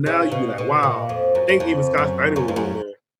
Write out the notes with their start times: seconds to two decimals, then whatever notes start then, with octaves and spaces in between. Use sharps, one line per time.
0.06 C#3
0.31 B2
0.58 B2
0.83 A#2
1.09 F2
1.35 F#2
1.49 F#2
1.60 F2
1.98 F#2
2.36 F#2
2.48 G2
2.56 F#2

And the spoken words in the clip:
now. You'd be like, wow. I think even Scott Steiner was on there.